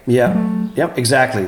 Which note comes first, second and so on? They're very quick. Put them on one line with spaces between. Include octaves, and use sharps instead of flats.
F#3 G3 A3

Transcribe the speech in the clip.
Yeah. Yep, exactly.